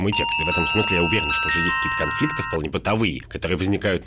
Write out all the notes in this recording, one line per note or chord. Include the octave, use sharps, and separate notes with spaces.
A#5 F7
E7
E6 G6 E7
F7
A#5 E7
F7
E6 G6 E7
A#6
C6
F6